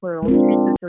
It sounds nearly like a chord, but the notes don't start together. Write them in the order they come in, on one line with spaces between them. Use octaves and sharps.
G#3 A#4 C4 F4 D4